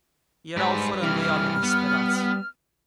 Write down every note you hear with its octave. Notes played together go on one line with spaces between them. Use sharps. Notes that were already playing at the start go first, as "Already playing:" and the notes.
G#2 G3 B4 C5
C3 E3 F6
B3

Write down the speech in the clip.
erau fără îndoială disperați.